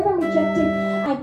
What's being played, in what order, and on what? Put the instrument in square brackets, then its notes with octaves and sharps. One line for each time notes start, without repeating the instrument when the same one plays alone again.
[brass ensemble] G3 [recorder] E5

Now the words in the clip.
if I'm rejected. I'm